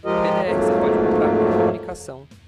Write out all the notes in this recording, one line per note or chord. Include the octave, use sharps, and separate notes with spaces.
F3 G#3 F4 G4 A#4 D#5
F2 G#2 F#3 A3 A#3